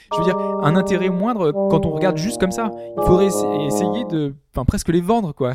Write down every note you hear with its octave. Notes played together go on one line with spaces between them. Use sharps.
G3 G#4 D#5 A#5 D6
G3
D#3
A#2
G#2 F4 G#4 D5 G#5 D6
G#2
G#2